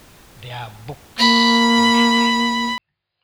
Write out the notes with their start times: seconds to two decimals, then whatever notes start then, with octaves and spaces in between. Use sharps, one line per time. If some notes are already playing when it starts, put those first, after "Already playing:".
1.19 A#3 B5